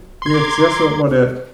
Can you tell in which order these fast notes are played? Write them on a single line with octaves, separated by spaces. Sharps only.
C6 G#6 A#5 D6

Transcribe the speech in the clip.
på grekiska så var det